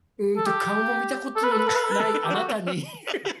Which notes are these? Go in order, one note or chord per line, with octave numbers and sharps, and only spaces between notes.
A4
G4
A4
B4
A4
B4
A4
B4
A4
B4
A4
G4
F#4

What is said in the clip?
うーんと顔も見たことないあなたに、